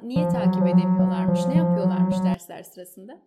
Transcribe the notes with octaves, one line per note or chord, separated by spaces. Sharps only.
F3
F3
F#3
F3
F#3
F#3
F3
F3
F#3
F#3